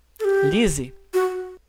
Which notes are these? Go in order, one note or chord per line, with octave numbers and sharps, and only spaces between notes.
A4
G4
F#4